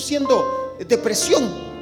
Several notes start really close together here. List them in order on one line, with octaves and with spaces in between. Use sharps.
C#5 C6 C5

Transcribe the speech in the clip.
siendo depresión